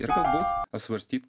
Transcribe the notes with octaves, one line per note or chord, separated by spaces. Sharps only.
F#5 G#5 D#6
F5 G5 D6
F5 G5